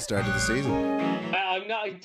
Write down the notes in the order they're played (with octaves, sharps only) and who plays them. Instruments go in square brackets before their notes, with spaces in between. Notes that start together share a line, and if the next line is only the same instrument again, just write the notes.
[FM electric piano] A#1 G5 C7 [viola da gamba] A2 G3 C#5 [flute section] D#6 F#6
[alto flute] C#4 [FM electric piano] G#4 A#4 [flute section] D#5 G#5
[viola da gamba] E3 F#3 A3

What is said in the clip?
start of the season. I'm not.